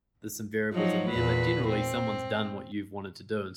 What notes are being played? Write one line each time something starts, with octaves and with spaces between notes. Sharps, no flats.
F3 F#3 D#4
E2 A#2 B4
C4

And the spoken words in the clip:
there's some variables in there, but generally, someone's done what you've wanted to do, and